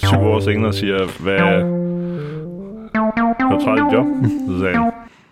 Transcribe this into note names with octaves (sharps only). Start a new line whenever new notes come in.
G2
F3
D3
D#3
F3
G3
A3
A3
A#3
C4
D4
C4
D4
C4
D4
C4
D4
C4
A#3